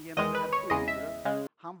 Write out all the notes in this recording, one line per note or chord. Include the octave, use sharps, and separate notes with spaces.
E2 D#3 G#3 D#5
B4
C#5
E2 C#3 G#3 D#5
E5
C#3 G#3